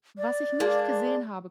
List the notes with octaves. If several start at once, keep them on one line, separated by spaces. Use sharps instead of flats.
D5
G#3 A#3 D4